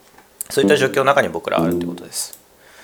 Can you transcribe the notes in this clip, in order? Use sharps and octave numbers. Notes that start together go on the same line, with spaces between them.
G2
E2
F2